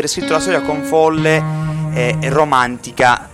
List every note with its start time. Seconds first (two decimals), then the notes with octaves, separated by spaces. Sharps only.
0.22 C#4
1.17 D#3